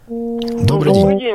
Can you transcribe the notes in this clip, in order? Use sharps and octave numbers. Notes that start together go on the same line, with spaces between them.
A#3
G3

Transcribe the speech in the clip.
Добрый, добрый день.